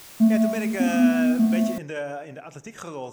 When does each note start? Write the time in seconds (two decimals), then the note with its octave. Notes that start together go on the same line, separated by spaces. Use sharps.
0.20 A3
0.80 B3
1.39 A3